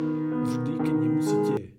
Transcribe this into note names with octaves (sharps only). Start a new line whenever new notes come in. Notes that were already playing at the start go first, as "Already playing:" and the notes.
Already playing: D#3 B3
B3
D#3
G#3